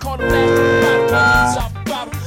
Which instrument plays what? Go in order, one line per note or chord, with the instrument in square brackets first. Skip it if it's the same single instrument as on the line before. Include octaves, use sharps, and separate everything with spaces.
[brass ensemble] A#2 C#3 [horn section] A#4 C5
[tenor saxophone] B2 [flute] F6